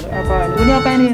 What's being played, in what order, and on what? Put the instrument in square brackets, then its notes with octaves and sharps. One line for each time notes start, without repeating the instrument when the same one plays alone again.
[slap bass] F1 B1 [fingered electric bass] B2 D3 G#3 [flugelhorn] A4 [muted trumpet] A#5
[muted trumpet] F#5